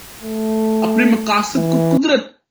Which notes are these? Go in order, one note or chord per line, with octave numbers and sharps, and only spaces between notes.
A3
E3